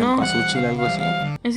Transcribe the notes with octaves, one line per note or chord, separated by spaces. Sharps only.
E3 G3 F#5
C#3 F5
F5
E3 G3
F5
D3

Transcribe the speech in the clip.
no. Cempasúchil, algo así. Es